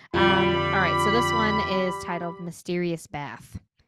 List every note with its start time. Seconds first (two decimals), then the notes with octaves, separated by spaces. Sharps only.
0.14 F2 A#2 D3 G3 F4 B5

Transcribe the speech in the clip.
Um. All right. So this one is titled "Mysterious Bath,"